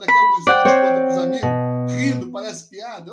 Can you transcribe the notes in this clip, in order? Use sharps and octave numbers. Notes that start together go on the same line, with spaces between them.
B5
C5 D5 F#5 G5
C4 C5 C#5
B2